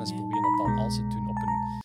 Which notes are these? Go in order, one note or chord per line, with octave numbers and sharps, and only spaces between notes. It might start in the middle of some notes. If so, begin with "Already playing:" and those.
Already playing: A#2 G3 D#4 A5
A#5
B5
B5
C2 B2 G#3 A#5
A5
A#5